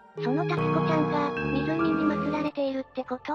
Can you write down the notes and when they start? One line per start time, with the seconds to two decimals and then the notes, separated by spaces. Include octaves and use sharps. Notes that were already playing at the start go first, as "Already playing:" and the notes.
0.17 D#3 G#4 G#5
0.57 B1 A#4 C#6 D#7
1.37 D2 G6 E7
1.78 F2 E3 G#3 C#4 G#4 D6 F6